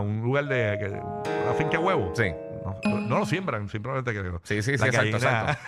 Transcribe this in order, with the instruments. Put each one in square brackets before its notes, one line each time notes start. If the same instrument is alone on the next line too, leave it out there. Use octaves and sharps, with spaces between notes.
[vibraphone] D#5
[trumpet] G#3 [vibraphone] F5
[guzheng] D#3 F#3 [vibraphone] E4 G#4 F#5
[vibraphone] C#5 E5
[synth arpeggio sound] G#3 D#7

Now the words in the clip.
Un lugar de. Que, una finca de huevo. Sí. No, lo- no lo siembran, simplemente que. Sí, sí, sí, exacto, exacto.